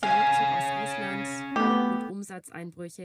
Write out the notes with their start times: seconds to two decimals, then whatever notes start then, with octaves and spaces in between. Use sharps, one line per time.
0.03 C#4 F5 G#5
1.56 A3 B3 G4